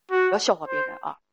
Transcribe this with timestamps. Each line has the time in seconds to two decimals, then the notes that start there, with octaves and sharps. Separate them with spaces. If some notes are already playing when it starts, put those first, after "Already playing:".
0.11 F#4
0.68 C5